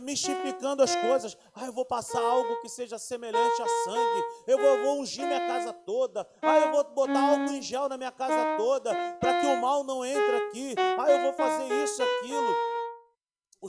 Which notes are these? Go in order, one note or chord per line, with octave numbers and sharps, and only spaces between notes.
F#4
F4
A#4
A#4
A#4
A#4
G#4
F4
D#4
C#4
D#4
F4
F4
G#4
F#4
F4
D#4
G#4
B4
A#4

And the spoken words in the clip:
mistificando as coisas. Ah, eu vou passar algo que seja semelhante a sangue. Eu vou, vou ungir minha casa toda. Ah, eu vou botar álcool em gel na minha casa toda, para que o mal não entre aqui. Ah, eu vou fazer isso, aquilo. O